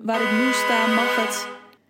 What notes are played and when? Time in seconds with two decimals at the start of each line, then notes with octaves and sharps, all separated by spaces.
0.14 G#3 B3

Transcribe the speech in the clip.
waar ik nu sta, mag het,